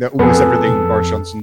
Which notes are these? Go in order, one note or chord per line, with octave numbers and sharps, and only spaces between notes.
F2 B3 G#4 A4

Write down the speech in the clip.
that almost everything Boris Johnson